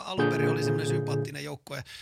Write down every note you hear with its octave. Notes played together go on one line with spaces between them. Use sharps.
A#2 D3 G#4 G6